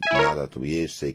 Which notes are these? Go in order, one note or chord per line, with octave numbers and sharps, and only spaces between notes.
E4 A#4 C#5 E5 G#5